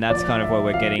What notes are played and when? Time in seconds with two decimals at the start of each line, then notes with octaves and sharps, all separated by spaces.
0.10 A#2 F3 D5
0.43 E5
0.74 A#2 F3 F5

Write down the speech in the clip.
that's kind of where we're getting